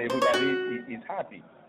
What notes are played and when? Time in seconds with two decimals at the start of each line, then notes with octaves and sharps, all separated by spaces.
0.10 C5
0.22 C#5
0.34 F#4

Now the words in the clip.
everybody is happy.